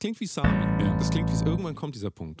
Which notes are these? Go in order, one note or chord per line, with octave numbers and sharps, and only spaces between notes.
A1 G3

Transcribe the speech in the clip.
klingt wie Sami. Ja. Das klingt wie, irgendwann kommt dieser Punkt.